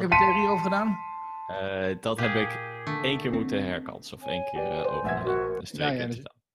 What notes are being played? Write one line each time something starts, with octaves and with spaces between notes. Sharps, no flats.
A5 C6 B6 C#7 D#7
A#2 G4 G#4
D3 A3
C4
C#5 G#5
G4 B4 D5
C5
A#1 E5 F#5 G#6
F#4 A#4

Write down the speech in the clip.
heb je theorie over gedaan? Dat heb ik één keer moeten herkansen of één keer overgedaan. Dus twee Ja, ja, keer dus-.